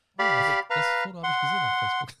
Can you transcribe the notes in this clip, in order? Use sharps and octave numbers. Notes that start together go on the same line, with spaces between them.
G4 D5 F5 B5
B4 F5 A#5
F#5 C6